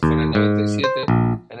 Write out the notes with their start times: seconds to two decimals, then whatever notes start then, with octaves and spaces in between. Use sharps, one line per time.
0.03 D#2
0.35 G#2
0.84 C5
1.08 A#1